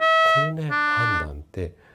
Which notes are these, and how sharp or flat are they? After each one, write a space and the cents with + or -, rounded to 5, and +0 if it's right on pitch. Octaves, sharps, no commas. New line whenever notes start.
E5 -30
D4 +10